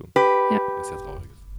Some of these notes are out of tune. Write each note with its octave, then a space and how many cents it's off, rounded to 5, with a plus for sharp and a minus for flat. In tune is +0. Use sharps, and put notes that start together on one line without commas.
G4 +0 B4 +0